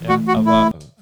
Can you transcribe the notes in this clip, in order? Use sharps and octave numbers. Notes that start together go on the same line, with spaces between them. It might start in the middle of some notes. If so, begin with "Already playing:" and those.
Already playing: E3
A3 F#4
F#4
A3
E4